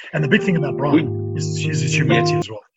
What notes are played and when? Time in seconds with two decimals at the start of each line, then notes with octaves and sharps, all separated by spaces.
0.19 A#3 G4
0.39 G4
0.48 D#3
0.59 F4
0.77 A#3
1.06 G#2
1.36 D#3
1.64 D#3
1.93 D#3
2.12 F4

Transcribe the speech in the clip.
And the big thing about Bryan is, is his humility yeah. as well